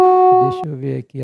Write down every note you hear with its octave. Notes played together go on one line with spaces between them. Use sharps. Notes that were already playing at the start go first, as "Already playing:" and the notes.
Already playing: F#4